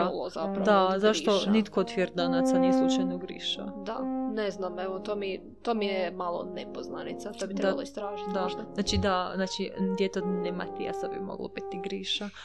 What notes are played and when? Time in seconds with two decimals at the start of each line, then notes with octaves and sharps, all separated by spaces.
0.41 G3
0.85 G3
1.29 G#2 D#3 G#3
1.73 A#3
2.18 C4
3.07 G2 F3
3.52 C#4
3.96 C4
4.41 G#3
4.85 G2 F3
5.75 G#3
6.18 G#3
6.63 F2 C3 F3
7.08 A#3
7.53 C#4
7.97 G#4
8.41 F2 C#3 F3
8.85 G#4
9.30 A#4
9.74 A#4
10.19 G2 F3 G#4
10.63 G4
11.53 G4